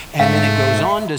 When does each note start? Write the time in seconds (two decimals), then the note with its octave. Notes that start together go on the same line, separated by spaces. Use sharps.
0.20 G#2 A3 E5 F5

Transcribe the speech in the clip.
And then it goes on to